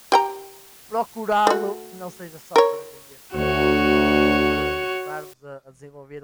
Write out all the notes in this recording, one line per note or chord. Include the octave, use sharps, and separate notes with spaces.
G4 G5 A#5
A3 F#4
A#4 C#5
D2 F#4 C#5